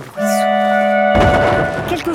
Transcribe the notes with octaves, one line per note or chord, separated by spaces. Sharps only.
G#3 D5 E5 F#5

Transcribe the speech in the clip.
bruit sourd. Quelque